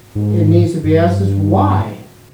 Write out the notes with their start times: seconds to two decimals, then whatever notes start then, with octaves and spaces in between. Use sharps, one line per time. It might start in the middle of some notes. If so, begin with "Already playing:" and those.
0.15 G#2
0.84 G2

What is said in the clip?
it needs to be asked is why?